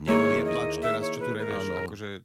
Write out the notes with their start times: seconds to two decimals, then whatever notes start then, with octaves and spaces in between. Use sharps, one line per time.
0.07 D#3 A#3 E4 G#4 C#5
0.45 D#5
0.83 E5
1.02 C#5
1.20 B4
1.39 B4
1.42 A#4